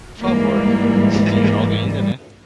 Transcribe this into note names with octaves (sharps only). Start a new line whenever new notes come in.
G#2 E3 G3 A#3
A#3
G3